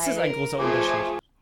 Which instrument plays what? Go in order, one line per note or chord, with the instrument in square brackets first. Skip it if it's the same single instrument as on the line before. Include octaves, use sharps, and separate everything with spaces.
[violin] A#4
[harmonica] F3 G#5 D6 [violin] A3 F4 [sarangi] G#4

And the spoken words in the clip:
Ist es ein großer Unterschied?